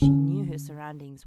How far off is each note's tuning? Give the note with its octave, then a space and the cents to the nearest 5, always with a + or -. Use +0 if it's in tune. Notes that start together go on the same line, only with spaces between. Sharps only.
D3 -25 C#4 +0